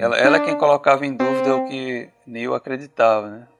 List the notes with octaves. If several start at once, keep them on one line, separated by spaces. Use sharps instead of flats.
D4
C4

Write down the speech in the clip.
Ela, ela é quem colocava em dúvida o que Neo acreditava, né?